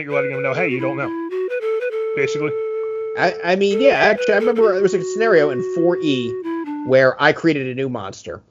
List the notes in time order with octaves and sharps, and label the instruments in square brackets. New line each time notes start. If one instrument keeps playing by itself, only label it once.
[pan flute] B4
B4
A4
F#4
E4
E4
F#4
B4
A4
B4
A4
A4
E5
B4
A4
A4
F#4
E4
D4